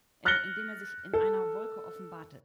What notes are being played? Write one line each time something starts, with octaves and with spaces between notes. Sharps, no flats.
F6 F#6 A6 A#6 C#7 G7
A4